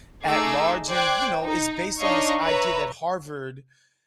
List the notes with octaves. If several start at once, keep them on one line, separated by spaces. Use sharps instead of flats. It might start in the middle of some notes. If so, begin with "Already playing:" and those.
A3 D#4 G#4 D6 E6
C5 D5 G5 D6 F#6 G#6
D#4
D4 D#4 C#5 D#5 F5 C#6
B4 C#5 E5 A#5